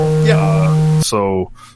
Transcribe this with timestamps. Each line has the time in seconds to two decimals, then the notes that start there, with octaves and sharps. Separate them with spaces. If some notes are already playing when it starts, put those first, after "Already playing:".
Already playing: D#3
0.41 D#3